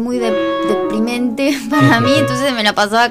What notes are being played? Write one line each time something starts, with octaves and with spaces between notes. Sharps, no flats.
F#4
C#5
E4
E4
F#4
D#4
A3
C#4
D#5
C#5